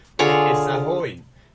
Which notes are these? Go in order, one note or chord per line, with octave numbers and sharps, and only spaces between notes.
D3 F4 G#4 C#5